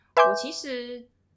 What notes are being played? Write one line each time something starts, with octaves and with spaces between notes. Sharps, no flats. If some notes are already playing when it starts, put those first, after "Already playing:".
B4 E5 G#5 C6 D6 G6